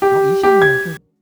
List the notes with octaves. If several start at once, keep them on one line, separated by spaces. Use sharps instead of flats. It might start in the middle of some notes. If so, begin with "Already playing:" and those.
G4
G4
G#6